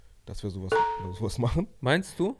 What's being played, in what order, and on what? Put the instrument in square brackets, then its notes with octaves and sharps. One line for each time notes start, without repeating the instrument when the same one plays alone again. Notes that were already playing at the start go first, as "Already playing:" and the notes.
[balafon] A4 A#5